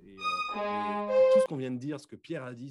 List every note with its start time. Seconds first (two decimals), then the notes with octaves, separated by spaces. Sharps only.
0.20 D#6
0.53 G#3
1.09 C5